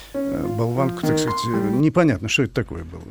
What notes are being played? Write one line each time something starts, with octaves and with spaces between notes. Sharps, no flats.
C#4
F4
F3
D#3
C6
G3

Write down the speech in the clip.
э, болванку, так сказать, непонятно, что это такое было.